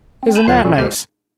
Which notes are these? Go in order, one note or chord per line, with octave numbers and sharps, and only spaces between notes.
C4
G#5 A5 B5 G6
D#2 D3 F#3 F4 F5 F#6
A#2 G3 C#4 F#4 A4
D2 D3 G#3 G4 C5 F6